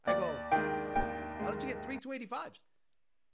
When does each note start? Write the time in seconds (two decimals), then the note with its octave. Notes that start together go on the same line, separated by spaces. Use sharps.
0.07 D#2 D5
0.52 D#3 G#3 G5
0.96 D#2 G5
1.39 D#3 G#3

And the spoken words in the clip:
I go, why don't you get three 285s?